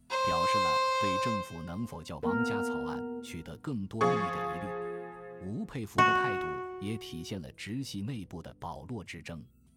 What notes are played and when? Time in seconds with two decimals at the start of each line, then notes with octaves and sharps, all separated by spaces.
0.11 C5
2.23 A#3 B3 A#4
4.01 F3 G#4 C#6
5.98 F#4